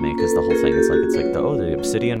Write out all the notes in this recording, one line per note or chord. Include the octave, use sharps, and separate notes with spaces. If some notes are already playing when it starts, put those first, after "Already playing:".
Already playing: A#3 C#4 F4
A4 B4
A#3 C#4 F4 G#4 A#4
G4 A4
F#4 G#4
F#3 A3 C#4 F4 B4 C#5
F#3 A3 C#4 F4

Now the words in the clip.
me because the whole thing is like it's like the oh the Obsidian